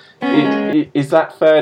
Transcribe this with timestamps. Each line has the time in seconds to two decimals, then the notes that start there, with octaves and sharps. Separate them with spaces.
0.22 B3 C#4
0.34 A#3
0.45 G#3